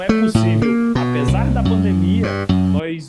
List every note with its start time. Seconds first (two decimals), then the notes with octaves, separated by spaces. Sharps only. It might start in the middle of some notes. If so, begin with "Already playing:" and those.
0.09 A3
0.35 A2
0.62 A#3
0.95 B2
1.28 C2
1.65 F#2
2.23 G2
2.49 F#2